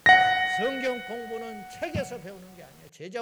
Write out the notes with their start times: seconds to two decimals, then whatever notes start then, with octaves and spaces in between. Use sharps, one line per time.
0.06 F#5 A#6